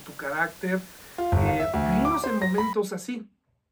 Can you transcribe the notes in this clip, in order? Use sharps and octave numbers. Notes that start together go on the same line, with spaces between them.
F4
G1
F5
E5
D2
D6
C5
A#6
B5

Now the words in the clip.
tu carácter. vivimos en momentos así.